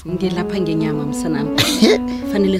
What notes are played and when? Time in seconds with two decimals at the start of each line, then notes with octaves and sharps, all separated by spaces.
0.08 E3
0.22 F#3
0.37 G#3
0.80 A3
0.93 B3
1.08 B3
1.32 B3
1.36 A3
1.46 C#4
1.55 D4
1.65 B3
2.22 C#4
2.37 D4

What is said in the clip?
Ngilapha ngenyama msanami. Fanele